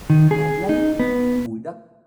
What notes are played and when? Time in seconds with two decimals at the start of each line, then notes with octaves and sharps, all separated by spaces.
0.10 D#3
0.31 G#4
0.69 D#4
0.99 B3